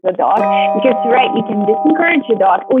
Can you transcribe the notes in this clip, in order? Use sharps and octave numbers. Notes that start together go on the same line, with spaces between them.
G3 D#5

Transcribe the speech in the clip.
the dog. Because you're right, you can discourage your dog or